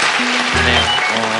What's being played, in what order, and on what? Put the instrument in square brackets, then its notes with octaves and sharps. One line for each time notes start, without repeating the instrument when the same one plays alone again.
[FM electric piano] B3
[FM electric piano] E2 G4 [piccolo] G#6
[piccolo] G7
[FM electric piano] F#5 G#5 [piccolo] F#7
[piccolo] C#7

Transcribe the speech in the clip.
좋네요.